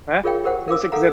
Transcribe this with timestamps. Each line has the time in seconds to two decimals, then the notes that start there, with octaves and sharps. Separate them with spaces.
0.23 F4 G#4 A#4 C#5 F5 G5
0.44 G4 A#4 C5 F#5
0.68 A#4 F5 D6 E6
0.92 A4 F5 F#5 A#5